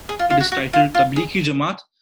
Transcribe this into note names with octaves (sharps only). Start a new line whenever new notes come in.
G#4
F4
F4
F#4
F#4
F4
F4
G#4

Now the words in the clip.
It is titled Tablighi Jamaat,